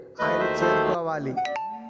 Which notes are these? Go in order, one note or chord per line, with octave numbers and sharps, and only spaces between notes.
D#2 D#3 A3 B4 D#5
C5 E5
A4 C5